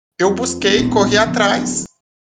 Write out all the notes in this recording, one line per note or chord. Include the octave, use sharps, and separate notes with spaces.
F2
E1
A#1 C4
D3 F3 B3
D1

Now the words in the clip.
Eu busquei, corri atrás.